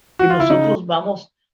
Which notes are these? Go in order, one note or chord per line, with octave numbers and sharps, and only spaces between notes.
F#4
F4
E4
C#3 D#4